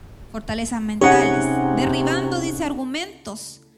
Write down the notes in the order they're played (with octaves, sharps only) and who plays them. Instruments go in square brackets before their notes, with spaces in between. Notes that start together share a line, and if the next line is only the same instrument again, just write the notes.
[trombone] C3 [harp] C#4 D#4 G#4 [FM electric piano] G4 [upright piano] C#5 F#5